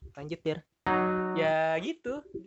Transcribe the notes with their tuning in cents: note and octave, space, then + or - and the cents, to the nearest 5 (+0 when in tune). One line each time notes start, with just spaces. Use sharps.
F#3 +0 D#4 -20